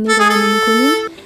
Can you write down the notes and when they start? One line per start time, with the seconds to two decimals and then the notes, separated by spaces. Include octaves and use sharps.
0.09 A4
0.19 G#4
0.30 A4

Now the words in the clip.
nés dans la même commune.